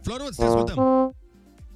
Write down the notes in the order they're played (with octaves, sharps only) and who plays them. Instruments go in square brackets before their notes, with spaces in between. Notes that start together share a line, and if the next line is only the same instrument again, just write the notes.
[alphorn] A#2
C4